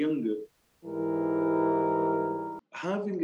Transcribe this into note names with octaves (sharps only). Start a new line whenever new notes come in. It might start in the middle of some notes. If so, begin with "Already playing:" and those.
G#2 E3 G3 A#4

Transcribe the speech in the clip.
younger having